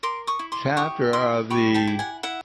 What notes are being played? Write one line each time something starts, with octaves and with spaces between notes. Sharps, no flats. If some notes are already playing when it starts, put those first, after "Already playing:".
A#4 C6 D6
C#6 D#6
E4
C6 D6
G4 C#6 D#6
E4 C6 D6
G4 B5 C#6
G5 A5
E4
F#5 G#5
E4 E5 F#5